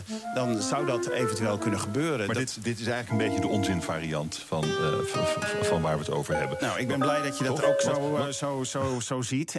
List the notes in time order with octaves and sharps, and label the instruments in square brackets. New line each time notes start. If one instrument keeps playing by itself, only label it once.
[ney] A3
F5
D#5
C4
F4
F4
B4
A4
A#3
E4
[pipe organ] C#4 D4 E4 A#4 E5 F5
[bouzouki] G4
D#4
G#3
[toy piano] C5 G#5
C#4 D5 D#6
C6
G#4 C#5 D#5 C6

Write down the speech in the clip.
dan zou dat eventueel kunnen gebeuren. Maar dat, dit, dit is eigenlijk een beetje de onzinvariant van, uh, van waar we het over hebben. Nou, ik ben blij dat je dat ook zo, uh, zo, zo, zo ziet.